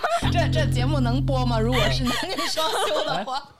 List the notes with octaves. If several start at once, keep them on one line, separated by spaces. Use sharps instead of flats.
F1 C3